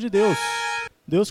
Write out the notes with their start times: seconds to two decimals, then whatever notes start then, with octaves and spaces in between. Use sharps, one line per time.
0.15 A4 A#4 G#5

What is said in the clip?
de Deus. Deus